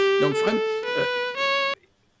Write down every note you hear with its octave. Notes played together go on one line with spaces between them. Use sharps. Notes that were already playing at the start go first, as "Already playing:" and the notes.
Already playing: G4
A4
B4
C#5